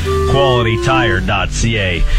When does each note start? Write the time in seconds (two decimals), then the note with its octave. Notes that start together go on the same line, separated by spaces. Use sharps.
0.05 G4
0.34 F#4
0.63 F4
0.91 E4
1.02 F4